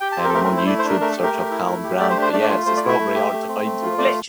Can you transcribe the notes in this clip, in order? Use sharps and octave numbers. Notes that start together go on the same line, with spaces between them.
G4 G5
A5
C4
A#4
A4
A3 A#4
A#4
E4
C5
A3 D5
C5
D4 A#4
A3 A#4
A4
G4
A#4
A3
E4
A3
G4
A3 D5
C5
D4
C5
A3 D5
D5
F4
A3 C5
D5
E4
E5
A3
G4
A3
C4
A3
F4
A3 D5